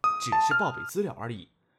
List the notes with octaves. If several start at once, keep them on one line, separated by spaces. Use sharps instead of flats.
D#6
A5
F6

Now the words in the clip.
只是报备资料而已。